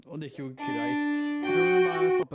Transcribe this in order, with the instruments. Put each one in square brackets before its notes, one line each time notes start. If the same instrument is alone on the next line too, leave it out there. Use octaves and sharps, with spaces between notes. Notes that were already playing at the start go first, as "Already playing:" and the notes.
[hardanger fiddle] D4
[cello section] F#4 [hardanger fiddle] G5